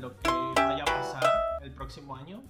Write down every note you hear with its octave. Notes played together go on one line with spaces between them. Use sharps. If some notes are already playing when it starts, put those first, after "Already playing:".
E4 C6
C#4 G4 E5
E3 F#3 G3 F#4
D#5 E5